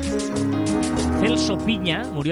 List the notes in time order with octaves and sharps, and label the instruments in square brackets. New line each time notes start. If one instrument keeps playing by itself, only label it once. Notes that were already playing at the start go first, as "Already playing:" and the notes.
Already playing: [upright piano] C#4
G#3
C#3
D#3
E2
E1
D#3